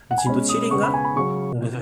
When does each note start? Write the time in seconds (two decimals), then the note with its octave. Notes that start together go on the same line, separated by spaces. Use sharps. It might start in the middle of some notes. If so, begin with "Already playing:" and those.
0.11 F#5
0.18 G#5
0.26 B2 G#3 C#4 B5
0.49 D#6
0.71 C#3 B3 C#6
0.83 B5
0.94 G#5
1.05 B5
1.16 C#3 F#3 C#4 C#6